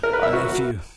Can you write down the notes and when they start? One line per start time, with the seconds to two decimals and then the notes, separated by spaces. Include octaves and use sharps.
0.03 A#4
0.13 B4
0.23 E5
0.33 F#4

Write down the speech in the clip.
I haven't Nephew,